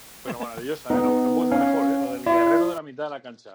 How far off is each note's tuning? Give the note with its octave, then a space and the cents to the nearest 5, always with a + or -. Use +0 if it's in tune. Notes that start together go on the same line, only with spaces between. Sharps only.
B3 +20 D#4 +0
C#4 +0 F5 +0
E4 +45 D5 +0